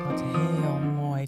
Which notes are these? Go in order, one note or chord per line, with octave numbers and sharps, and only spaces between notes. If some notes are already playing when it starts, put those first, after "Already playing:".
Already playing: F3 D6
C4 D#4
F3 D#6
C4 D#4
D3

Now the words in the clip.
wat heel mooi